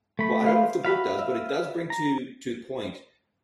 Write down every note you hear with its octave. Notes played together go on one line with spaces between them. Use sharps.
A3 B5
B4 C5 F5
F#4 E5 F5 B5
E5
A#5